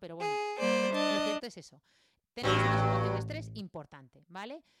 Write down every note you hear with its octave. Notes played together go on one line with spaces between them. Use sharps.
G#4
G3 A#3 C5 D5
D4 D#5
A1 G2 F#3